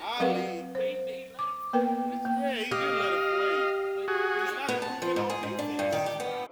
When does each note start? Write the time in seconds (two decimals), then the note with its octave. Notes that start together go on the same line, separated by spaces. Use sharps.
0.20 F#3 C4 A#4 B4 F5 F#5
0.75 C5
1.39 D6
1.73 A#3 B3 A#4 B4 G5
2.25 A#3
2.71 G4 D#5 F5
4.08 F#4 G#4
4.68 B3
4.82 A5
5.02 F3
5.16 G#2
5.30 G#4
5.43 G#2
5.59 D4
5.79 G2
5.92 D#3
6.06 G4
6.20 B3